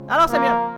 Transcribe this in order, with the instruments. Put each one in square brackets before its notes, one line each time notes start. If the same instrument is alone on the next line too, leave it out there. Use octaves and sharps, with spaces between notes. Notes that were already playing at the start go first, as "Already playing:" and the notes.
Already playing: [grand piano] C#3 G#3 C4 F4
[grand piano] F3 C4 F4 [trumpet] A#3